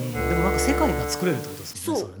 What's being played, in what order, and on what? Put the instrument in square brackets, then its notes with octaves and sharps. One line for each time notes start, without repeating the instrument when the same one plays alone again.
[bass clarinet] C#2 [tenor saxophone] D3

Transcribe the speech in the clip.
うん。でもなんか世界が作れるってことですもんねそう。